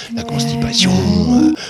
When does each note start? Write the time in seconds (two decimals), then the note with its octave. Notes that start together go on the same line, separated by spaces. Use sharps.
0.10 A#3
0.78 F#3
1.02 G#3
1.25 B3
1.39 D#4